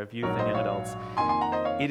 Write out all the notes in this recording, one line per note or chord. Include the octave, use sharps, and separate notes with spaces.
A#1 G#2 F#3 A#4 C#5
C5 D#5
C#5 F5
F2 D#3 A#3 G#5 C6
G#5 C6
F#5 A#5
C5 D#5
C#5 F5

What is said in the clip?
of youth and young adults, it